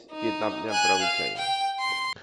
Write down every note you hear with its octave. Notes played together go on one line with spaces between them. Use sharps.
D#4
G#5 F#6
F5
G5
C6